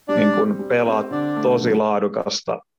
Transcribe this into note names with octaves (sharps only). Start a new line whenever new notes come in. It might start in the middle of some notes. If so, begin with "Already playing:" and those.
G3 D4 D5
C4
G3
C4
D3 D4 D5
A3
F#3